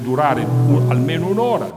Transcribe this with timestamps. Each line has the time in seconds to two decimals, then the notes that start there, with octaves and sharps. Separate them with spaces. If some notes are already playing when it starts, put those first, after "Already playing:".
Already playing: C3
0.17 D3
0.29 D#3
0.41 B2 D3 E3
0.70 F#3 G#3